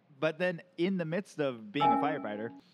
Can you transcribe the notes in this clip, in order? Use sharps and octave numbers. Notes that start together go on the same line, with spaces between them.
C#4 A#4 E5 G#5 E6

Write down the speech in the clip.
but then in the midst of being a firefighter,